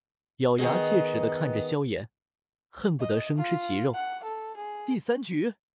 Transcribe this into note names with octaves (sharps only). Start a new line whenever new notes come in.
D#3 B3 G#4 D#5
D#5
F4
F#5
A4
G#4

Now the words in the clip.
咬牙切齿的看着萧炎，恨不得生吃其肉。第三局，